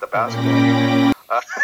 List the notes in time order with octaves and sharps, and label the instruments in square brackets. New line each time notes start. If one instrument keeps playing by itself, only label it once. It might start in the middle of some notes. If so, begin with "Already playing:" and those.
[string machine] A#2 C#4 G5 B5 D6 A#6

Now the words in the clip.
the basketball God. team. Uh,